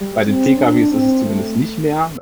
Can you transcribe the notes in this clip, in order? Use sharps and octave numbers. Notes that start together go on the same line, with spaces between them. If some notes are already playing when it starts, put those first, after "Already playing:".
Already playing: G3
C4
D4
C4
A3